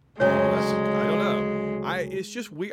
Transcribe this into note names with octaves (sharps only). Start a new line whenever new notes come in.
D2 C#3 F#3 G#3 C#5